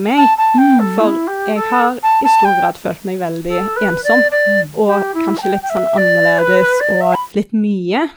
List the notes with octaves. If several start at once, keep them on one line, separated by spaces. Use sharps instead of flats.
A5
A5
G5
A4
E4
G4
A4
A5
A5
G5
A4
B4
D5
D5
G4
E4
A5
G5
G5
E5
D5
B4
D5
E5
B5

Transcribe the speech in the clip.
meg. Mm. For jeg har i stor grad følt meg veldig ensom. Mm. Og kanskje litt sånn annerledes og litt mye.